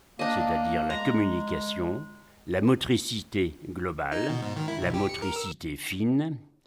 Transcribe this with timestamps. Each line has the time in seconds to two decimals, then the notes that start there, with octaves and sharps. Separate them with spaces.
0.19 A#3 D4 D#5
0.90 G#3 A#5
4.12 D#4
4.29 B2
4.42 G#2
4.56 D#3
4.68 E4
4.81 B1
4.94 G4
5.09 C#7
5.22 A#4
5.36 E6